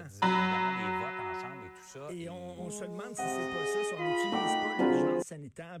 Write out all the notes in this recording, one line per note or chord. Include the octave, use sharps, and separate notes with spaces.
F#3 B5
G#3
C3 D#5 F#5
G#4
F4 B5
A3 D#4 F#4 G5 D6
D3 F#3 C4 D4 F4 G#4 C5